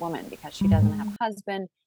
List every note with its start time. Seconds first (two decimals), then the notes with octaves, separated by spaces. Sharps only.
0.61 G3
0.72 G#2
0.82 G#3